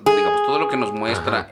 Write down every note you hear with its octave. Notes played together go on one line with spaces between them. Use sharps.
G#4